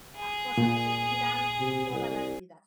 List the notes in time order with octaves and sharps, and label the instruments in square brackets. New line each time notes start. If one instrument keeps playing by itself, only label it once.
[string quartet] G#4
[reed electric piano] A#2
[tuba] C3
C2